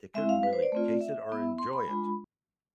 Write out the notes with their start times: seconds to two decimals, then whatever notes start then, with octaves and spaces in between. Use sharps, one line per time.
0.14 G#3 C4 E4 E5
0.29 F5
0.43 B4
0.53 C5
0.62 D5
0.72 A3 C4 F4
1.01 E5
1.29 B3 E4
1.58 C6
1.73 B5
1.87 G#3 D4 F4